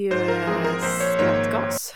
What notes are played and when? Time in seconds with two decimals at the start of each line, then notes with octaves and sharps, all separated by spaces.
0.11 G#2 C5
0.28 A#4
0.47 F3 G#3 C4 G#4
0.64 A#4
0.83 A#1 C5
1.00 C#5
1.19 G#2 D#3 A#3 C#5